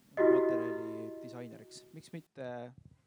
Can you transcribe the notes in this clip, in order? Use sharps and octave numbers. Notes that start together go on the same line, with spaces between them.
E4 F#4 G4 D#5